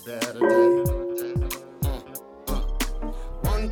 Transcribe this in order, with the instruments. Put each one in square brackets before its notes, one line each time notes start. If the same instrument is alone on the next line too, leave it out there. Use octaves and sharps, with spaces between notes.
[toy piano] F4 C#5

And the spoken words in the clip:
better day. One